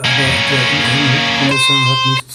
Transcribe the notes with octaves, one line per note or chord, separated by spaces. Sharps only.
A#3 C#4
C5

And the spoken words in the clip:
aber der UN-Hochkommissar hat nichts